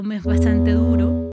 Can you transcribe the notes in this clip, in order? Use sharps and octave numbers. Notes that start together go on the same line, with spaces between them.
E2